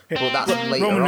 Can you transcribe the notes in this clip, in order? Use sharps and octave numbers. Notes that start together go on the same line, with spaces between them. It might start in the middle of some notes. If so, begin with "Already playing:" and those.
C4
A#3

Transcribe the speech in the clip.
but that's Ro- later Roman on.